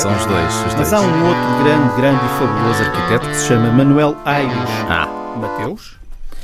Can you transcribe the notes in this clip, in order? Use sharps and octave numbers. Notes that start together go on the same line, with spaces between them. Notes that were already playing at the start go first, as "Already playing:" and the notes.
Already playing: F4 A4 F5
A2
A2
B2 D4 G#4 B4
C#3
B2
C#3 B3 F#4 A4 C#5
C#3
D3
F3
D3 A3 F4 A4
C#3 G#3 B3 D4 F4
B2
A2
D4 F4 B4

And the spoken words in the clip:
são os dois. Os Mas dois. há um outro grande, grande e fabuloso arquiteto que se chama Manuel Aires Ah, Mateus.